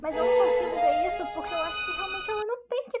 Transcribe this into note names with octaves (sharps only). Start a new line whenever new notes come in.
A#3 G#4 A4 B4 B6
D#5 F5
G#4
D#6 F#6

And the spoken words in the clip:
Mas eu não consigo ver isso porque eu acho que realmente ela não tem que